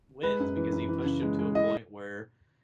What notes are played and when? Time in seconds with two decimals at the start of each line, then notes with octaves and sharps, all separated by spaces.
0.23 G#3 B4
0.40 F#2
0.57 E3
0.73 F#2
0.89 E3
1.06 C#3
1.22 G#3
1.39 G#3
1.55 E4 D#5